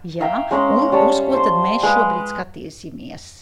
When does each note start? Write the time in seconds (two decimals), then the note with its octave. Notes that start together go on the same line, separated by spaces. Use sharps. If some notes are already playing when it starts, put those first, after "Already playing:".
0.20 E5 F5 G5 A#5
0.51 G#3 C#4 A#5 C6
0.92 G3 C#5 A5
1.34 C5 C6
1.83 G#3 B4 F5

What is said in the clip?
Jā, un uz ko tad mēs šobrīd skatīsimies?